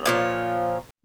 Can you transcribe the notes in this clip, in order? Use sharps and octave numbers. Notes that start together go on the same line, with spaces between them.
A#2 F3 C#5